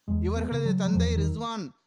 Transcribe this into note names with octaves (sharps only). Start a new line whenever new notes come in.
E2 G#3
B3
C#3
F#3
F#3
E2 F3
D#3